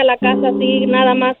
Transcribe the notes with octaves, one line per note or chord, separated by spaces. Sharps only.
G#3 C#4 G4 G#4 B4 C5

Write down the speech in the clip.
a la casa así nada más